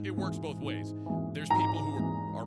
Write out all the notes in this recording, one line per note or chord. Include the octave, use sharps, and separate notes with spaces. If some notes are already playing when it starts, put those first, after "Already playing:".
Already playing: G#2
E3 G#3
G#2
E3 G#3
G#2 A#5
E3 G#3